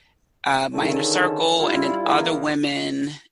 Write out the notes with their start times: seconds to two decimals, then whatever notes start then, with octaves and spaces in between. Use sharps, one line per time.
0.73 D3 D#3 C#4 F4 G#4 A4
1.60 G3 D4 E4 F4
2.05 E2 A#4